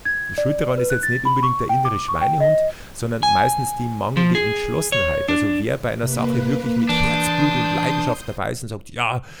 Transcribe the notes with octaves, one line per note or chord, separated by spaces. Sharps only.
G#6
D5
B4
F#6
A6
B5
C#6
G5
D6
C#6
G5
D#5
G#5
F3
G#4
C#5
D4
C3 A#3 B4
E3 D4 C6 D#6 G6